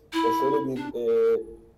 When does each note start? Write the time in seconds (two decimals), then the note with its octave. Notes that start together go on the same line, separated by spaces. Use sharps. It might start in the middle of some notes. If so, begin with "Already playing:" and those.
0.13 E4
0.76 D4